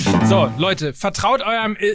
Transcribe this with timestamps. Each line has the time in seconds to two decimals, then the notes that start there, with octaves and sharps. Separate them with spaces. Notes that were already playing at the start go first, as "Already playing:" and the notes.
0.06 G2
0.13 F2
0.21 A2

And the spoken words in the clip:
So, Leute, vertraut eurem